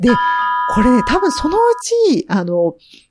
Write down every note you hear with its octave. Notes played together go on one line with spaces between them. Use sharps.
B5 D#6 F6 G#6 A6 G7
B5 D#6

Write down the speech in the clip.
で、これね、多分そのうち、あの、